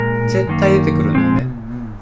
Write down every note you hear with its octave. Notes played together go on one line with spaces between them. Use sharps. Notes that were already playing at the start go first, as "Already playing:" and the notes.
Already playing: A#2 G#3 A#4
F#2 D#3 A#3
A#2 F3 G#3 C4